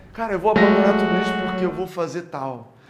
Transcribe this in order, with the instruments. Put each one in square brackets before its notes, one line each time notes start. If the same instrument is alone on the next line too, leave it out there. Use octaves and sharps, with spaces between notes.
[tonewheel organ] F#3 [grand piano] G#3 [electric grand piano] A3 A#6 [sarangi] F#4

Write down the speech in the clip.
Cara, eu vou abandonar tudo isso porque eu vou fazer tal.